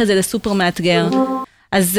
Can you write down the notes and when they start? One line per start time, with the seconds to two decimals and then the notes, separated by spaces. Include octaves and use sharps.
0.92 A4
1.00 G3
1.09 C4